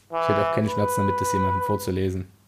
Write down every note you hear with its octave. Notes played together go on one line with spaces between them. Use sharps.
E3
B4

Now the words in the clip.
ich hätte auch keine Schmerzen damit, das jemandem vorzulesen.